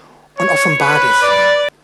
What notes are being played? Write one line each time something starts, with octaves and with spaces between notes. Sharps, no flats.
C#5
B4
D5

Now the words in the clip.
und offenbar dich.